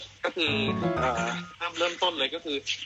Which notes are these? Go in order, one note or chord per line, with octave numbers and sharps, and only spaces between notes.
A1 A3
F#2 F#3 C#6
E3 F3 E4 F4 C#5
D#2 D#6
F3 F6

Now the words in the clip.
ก็คือเอ่อเริ่มต้นเลยก็คือ